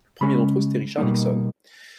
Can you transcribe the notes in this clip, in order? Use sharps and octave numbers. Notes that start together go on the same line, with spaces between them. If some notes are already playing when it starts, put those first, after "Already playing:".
C#3 G#3 C#4 B5
B2 G3 A#3 D#4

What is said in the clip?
Le premier d'entre eux, c'était Richard Nixon,